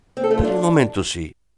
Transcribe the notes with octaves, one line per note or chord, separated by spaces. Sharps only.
C4
A4
A3
F4
D4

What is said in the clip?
Per il momento sì,